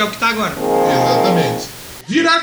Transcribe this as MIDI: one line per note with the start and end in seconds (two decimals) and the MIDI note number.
0.58 1.62 51
0.58 1.62 53
0.58 1.62 56
0.58 1.62 58
0.58 1.62 60
0.58 1.62 68